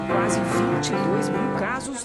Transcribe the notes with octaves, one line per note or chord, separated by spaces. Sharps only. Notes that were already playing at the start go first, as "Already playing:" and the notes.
Already playing: C2
A#2 F3 C4 F4
C2
A#2 F3 C4 F4
D3
G3 C4
D3
G3 C4
D2